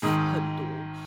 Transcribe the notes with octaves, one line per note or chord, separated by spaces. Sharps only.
G#1 G#2 D#3 G#3 D#6